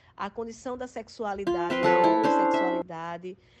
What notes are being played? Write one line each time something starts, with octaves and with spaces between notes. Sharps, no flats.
F4
C4 B4 F5 G5
F3 A4 B4 C#5
E4
C#4 D4 C5
E5